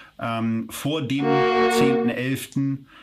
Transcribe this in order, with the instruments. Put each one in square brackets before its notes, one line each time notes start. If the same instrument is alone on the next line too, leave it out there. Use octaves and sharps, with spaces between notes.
[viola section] A#3 [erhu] F#4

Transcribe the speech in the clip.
ähm, vor dem 10.11.